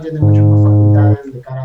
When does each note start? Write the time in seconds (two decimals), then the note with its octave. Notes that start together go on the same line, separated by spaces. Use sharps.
0.22 G#2